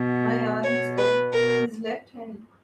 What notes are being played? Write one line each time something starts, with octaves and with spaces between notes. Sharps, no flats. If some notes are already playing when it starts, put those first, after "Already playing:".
Already playing: B2
B2 C#5
B4
B2 A#4